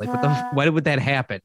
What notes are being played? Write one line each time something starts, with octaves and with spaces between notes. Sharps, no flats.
B3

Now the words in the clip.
Like, what the why would that happen?